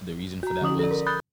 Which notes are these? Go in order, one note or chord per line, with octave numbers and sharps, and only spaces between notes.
F#4 A#5
D3 F3 C#4 D#6 F#7
A4 D5
A#4
B5 D#6 F#6 G6 A6 G7